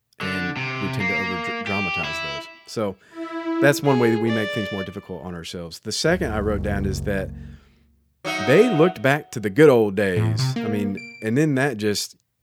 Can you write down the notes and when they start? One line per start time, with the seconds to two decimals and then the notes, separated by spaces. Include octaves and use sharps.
0.21 D3
0.57 C3
1.00 A#3
1.67 G4
2.04 E4
3.09 E4
3.85 G#4
4.28 D5
6.07 F#1 C#2
8.25 F#3 D#4 E5
10.17 A2
10.39 C3
10.56 A#3
10.97 D7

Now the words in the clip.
and we tend to over dramatize those. So that's one way that we make things more difficult on ourselves. The second I wrote down is that they looked back to the good old days. I mean, and then that just,